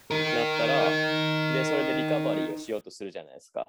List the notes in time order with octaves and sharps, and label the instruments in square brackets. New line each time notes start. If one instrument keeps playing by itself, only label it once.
[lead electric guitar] D#4 A#4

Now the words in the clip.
なったら、で、それでリカバリーをしようとするじゃないですか。